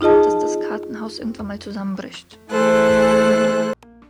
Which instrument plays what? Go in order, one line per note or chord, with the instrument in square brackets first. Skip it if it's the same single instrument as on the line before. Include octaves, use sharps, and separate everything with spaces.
[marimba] D#4 F4 G#4 D#5 A5
[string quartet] E3 A3 G#4 A4 C5 F#6